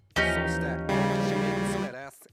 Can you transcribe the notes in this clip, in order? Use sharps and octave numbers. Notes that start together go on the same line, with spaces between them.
D#2 E3 F3 C#4 D#4 G4
C#3 G3